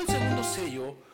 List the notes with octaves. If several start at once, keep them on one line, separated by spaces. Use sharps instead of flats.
G#2 G4
D#4
F4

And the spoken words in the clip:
el segundo sello,